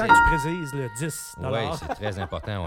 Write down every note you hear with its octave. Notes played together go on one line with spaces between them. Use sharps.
A#5 F6